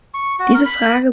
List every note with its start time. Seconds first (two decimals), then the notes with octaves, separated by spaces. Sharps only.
0.14 C#6
0.39 F#4
0.54 A#4
0.66 B5